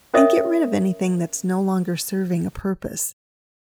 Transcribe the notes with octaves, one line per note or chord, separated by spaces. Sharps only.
C#4 A#4 C#5 D#5 E5 D#6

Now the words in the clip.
and get rid of anything that's no longer serving a purpose.